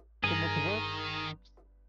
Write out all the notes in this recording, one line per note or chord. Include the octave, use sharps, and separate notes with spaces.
G2 D#3 G#4 A#4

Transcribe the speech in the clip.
como se fue, pues,